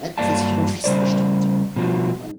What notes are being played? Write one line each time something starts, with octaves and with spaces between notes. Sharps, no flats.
G2 F#3 A#3 D5 F5 A5
C#3 G3 C5 D5
B2 F3 F#3